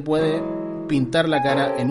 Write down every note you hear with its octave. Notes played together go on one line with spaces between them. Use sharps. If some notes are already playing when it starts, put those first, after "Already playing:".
E3 F#3 G#3
C4 C#4 G4 A4 A#4